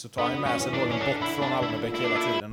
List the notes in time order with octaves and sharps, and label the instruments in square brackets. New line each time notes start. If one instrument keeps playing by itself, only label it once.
[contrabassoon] D3 [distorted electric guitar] B3
[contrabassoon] F#3
[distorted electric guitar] C#4
[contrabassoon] E3
[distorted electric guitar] D4
[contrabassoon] E3
[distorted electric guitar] C#4
[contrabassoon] D3 [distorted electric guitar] D4
[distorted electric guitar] E4
D4
E4
[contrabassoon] A#2
[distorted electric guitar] E4
D4
E4